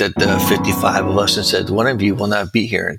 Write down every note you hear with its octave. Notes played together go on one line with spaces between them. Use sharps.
G#1 F#2 F#3 B3 F#5
G#5
B5
C#6
B5
F#5
C#5
D#3 F#3 C#5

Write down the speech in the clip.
at the 55 of us and said, one of you will not be here in